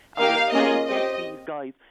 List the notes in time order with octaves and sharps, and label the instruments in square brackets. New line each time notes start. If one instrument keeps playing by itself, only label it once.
[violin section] A#3 D#4 G4 F5
A#3 C#4 F4 G#4 D#5
C4 G4 D#5